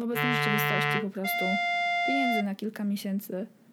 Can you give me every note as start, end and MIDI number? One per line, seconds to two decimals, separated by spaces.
0.14 0.97 50
1.24 2.40 77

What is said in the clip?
obecnej rzeczywistości po prostu pieniędzy na kilka miesięcy